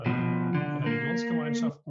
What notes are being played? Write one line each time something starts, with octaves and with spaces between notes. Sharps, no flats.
B2 F3
D3
A#3